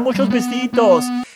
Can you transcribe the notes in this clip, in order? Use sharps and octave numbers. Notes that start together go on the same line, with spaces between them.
G3
B3
B3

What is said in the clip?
muchos besitos,